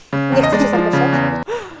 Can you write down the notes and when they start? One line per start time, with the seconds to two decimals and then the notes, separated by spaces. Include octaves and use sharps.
0.13 C#3
0.32 E2
0.43 D#5
0.53 G#3 D5
0.73 F3
0.93 C#3
1.12 E2